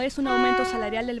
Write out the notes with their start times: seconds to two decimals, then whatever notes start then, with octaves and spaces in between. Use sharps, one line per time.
0.25 F#4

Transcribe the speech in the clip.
es un aumento salarial del